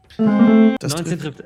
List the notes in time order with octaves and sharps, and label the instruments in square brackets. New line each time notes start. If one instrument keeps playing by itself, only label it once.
[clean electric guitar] A3
[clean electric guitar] G#3 [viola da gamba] C4
[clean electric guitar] A#3
A3